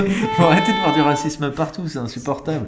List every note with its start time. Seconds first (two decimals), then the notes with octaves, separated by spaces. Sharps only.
0.22 A4